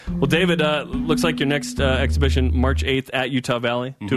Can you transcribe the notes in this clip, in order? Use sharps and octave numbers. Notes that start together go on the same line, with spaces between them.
F3
B3
D#2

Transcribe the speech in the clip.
Well, David, uh, looks like your next uh, exhibition March eighth at Utah Valley, two